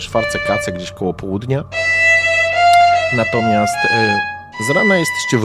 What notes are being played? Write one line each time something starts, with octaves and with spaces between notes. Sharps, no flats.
D5
E5
F5
E5
F5
G#5
B5